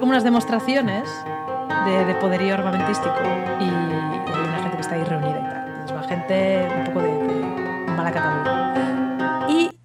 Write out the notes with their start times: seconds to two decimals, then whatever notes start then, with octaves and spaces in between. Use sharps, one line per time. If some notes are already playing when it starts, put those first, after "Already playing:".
Already playing: D#3 A3 E4
0.15 C4
0.37 D#3
0.59 C4
0.82 D#3
1.04 D#3
1.26 D#3
1.48 C4
1.69 D#3 D#4
1.91 A3
1.98 F#4
2.14 C4
2.36 C4
2.58 C4
2.73 E5
2.80 D#3 D#5
3.02 C4
3.16 C5
3.24 F#3 C#5
3.46 C4 D#5
3.68 D#3
3.90 D#3
4.12 F#3
4.27 D#5
4.34 D#3 E5
4.56 F#3
4.78 D#3
5.01 C4
5.22 C4
5.44 D#3
5.66 D#3
5.88 C4
6.10 C3 C#5
6.33 C3
6.40 C#5
6.54 C4
6.62 C#5
6.69 C5
6.77 C3
6.99 C4 A4
7.20 C3
7.28 G#4
7.43 F#3
7.57 F#4
7.65 F#3
7.87 C3 E4
8.09 C3
8.17 D#4
8.31 C3
8.45 C4
8.53 F#3
8.75 C3 C#4
8.97 C3
9.19 C3 D#4
9.41 C4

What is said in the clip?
como unas demostraciones de, de poderío armamentístico y, y hay una gente que está ahí reunida y tal. Entonces va gente un poco de, de mala catadura. Y